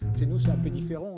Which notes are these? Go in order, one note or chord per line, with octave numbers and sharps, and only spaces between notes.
G#2
B2
E3
F4